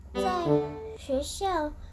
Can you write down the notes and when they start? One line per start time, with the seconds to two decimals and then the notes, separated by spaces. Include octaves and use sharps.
0.15 G3 B3
0.45 D3 A3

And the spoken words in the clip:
在学校？”